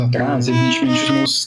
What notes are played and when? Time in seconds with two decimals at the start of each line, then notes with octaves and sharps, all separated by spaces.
0.14 B2
0.50 E4
0.87 D#4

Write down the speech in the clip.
atrás, evidentemente os meus